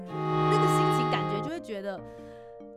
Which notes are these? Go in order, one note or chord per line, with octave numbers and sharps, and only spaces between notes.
D#3 F#4 G#4